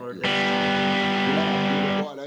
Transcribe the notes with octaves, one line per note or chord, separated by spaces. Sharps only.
G3 B3